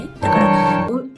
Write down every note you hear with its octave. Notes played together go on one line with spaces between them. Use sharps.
G2 E3 D4 A#4 C#5 G5 A5